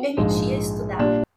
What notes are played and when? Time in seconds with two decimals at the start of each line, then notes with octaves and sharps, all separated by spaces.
0.17 A#1 G#2 F3 G#3 D#4
0.99 A#2 G3 D4